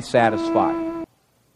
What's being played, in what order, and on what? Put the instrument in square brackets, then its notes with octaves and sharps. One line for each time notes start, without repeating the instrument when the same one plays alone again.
[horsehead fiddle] E4